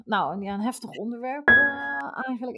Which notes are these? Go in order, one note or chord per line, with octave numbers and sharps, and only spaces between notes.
G#6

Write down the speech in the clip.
Nou, ja, een heftig onderwerp uh, eigenlijk.